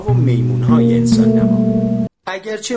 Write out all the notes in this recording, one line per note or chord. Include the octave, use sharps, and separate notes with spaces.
B2
A#3
A3
G3